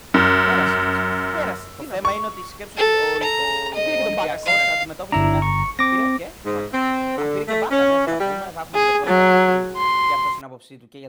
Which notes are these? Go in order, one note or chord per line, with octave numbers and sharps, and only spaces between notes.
F#2
C#6
A4
A#5
D#5
F5
G1 D4 E4 A#5
C#6
C4 D6 A#6
G#2
C4
D3
A3
C#4
E3
G3
G#4
F#3
C6